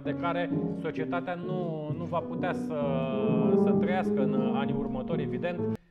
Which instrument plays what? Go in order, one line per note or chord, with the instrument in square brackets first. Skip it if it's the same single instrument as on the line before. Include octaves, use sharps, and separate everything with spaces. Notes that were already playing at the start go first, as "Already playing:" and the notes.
[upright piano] F#1 [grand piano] C#4
[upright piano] F#2 D3 F3 G#3 [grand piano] D4
[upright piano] C3
D#3 F#3 A3
G1
[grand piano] B3
[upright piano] F#2 D3
[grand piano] B3
[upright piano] E2 [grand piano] A#3
[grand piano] G#3
A3
[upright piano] C#3 F3 [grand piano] G#3
[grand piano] G3
G#3
G3
[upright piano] D2 [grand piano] G#3
[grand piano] G#3
[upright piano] C3 D#3
[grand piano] A#3
[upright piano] C#2
B2 F#3
[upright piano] A2 [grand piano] A3